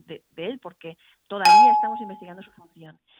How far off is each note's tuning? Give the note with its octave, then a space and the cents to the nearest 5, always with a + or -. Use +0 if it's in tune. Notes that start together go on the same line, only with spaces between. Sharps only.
G#5 +30